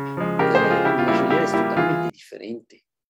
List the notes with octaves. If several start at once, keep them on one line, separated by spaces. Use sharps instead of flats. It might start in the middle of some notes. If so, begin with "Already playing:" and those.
Already playing: C#3
F3 G#3
C#3 G4 A#4
G#4 C5
F3 G#3
F4 G#4
C#3 E4 G4
F4
G3 A#3 E4
C#3 E4 G4
G3 A#3 E4 G4
E3 F4 G#4